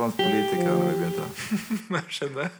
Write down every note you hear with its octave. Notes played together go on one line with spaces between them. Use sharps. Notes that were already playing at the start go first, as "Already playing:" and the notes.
F#3 G4
F3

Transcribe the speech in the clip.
fremst politikere når vi begynte. Jeg skjønner.